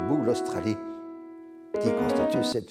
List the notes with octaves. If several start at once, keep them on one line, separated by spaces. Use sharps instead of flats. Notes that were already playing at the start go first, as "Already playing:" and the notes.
Already playing: E4 F#4
E4
F#4
E4
G#3
A#3
B3
C#4
D#4
B3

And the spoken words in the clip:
bout l'Australie, qui constitue cette